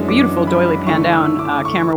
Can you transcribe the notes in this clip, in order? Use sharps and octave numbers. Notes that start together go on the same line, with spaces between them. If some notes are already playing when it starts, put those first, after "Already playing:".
Already playing: F#2 E3 G#3 D4
D6
B5
D3 A3 E4 C#6
E6
D6
C#6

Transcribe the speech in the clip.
beautiful doily pan down uh, camera